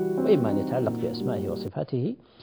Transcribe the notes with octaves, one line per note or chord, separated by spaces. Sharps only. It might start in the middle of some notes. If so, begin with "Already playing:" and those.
Already playing: E3 G3 F#4
C4
D#4
A#2
G3